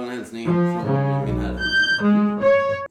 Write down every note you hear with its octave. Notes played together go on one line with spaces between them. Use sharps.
F3
C#3
B1
G6
G#3
C#5